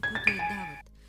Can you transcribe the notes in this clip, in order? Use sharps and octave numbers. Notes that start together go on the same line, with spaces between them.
G#6
A6
D7
G#5